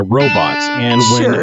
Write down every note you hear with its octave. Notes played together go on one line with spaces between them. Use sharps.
D4
B5